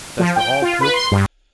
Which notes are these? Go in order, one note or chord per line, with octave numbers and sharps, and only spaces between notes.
F3
G5
F4
B4
C6
G2